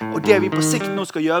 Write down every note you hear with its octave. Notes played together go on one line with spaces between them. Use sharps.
A2
G#2
D#3
G3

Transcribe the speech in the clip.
Og det vi på sikt nå skal